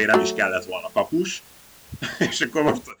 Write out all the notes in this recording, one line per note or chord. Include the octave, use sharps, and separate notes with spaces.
F#3 A3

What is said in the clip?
nem is kellett volna kapus, és akkor most